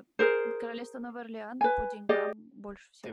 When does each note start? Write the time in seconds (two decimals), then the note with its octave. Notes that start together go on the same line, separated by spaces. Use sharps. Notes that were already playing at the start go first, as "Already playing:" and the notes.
0.19 G#4 A#4 C5
1.61 B4 G#5
2.09 G4 G#4 D5 D#5